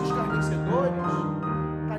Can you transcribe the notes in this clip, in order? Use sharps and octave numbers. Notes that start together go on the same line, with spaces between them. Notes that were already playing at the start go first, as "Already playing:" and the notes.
Already playing: C2 C3 D#3 C6
D#6
D#2 D#3 F6
F2 F3
C6
G2 D#3 D#6
D#2 D#3 D#6
D#3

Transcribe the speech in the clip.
escarnecedores está